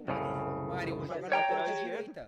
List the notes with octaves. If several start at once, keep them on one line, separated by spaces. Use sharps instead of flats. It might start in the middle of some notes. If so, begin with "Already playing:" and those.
C2 F#2 A2 C#3
C#5 G5 A#5